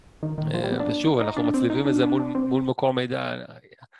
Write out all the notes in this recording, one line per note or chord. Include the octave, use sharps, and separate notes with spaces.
D#3
D#3
F3
G3
B3
D4
D#4
D4
C4
D#4
D4
D4
D4
C4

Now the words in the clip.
אה, ושוב, אנחנו מצליבים את זה מול, מול מקור מידע.